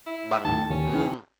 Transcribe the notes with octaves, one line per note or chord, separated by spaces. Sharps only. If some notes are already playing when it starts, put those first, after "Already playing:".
E4
D#2 A2 D#4 G5 A5
D#2 C#4
E3 D#4 G5